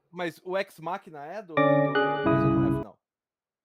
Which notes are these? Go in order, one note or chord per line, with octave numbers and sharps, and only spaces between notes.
D3 C#4 D5 D6 A#6
G#4 F#6
G1 C2 C#3 E4 D#6